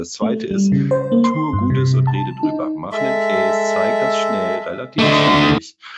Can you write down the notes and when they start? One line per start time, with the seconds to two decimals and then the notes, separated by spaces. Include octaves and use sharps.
0.22 A3
0.51 G3
0.72 C#3
0.91 C5
1.12 A#3
1.24 C6
1.53 G2
1.70 C3
2.07 A5
2.43 D#4
2.92 G#3 A4 E5
4.99 D3 A3 D#4 D#5 D6